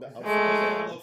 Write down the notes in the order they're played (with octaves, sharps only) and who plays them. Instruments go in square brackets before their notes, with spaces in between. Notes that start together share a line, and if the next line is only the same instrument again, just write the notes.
[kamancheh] G#3 A3